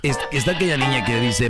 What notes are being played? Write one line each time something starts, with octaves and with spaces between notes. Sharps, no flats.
A#4 C5 D5 F#5
A#3 G#4 B4 B5
C#4 F4 G#6
D3 F#4
D4 G#4 D#5 F5 G5 C#6 B6
B3 E4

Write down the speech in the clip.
es- está aquella niña que dice,